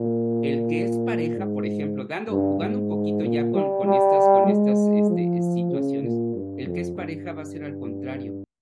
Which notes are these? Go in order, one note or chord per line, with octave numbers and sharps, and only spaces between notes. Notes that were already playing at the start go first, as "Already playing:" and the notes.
Already playing: A#2
G#2
G2
G#2
A#2
G3
G3
G#3
F3
C#3
A#2
G2
F2
G2